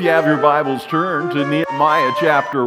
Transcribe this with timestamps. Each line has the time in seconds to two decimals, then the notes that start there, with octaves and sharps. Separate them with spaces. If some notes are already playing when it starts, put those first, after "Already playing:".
0.01 G4
0.16 D#5
0.29 A4
0.63 G5
0.90 D6
1.18 F4
1.37 C#5
1.67 A#5
1.86 C6
2.15 D5
2.31 B5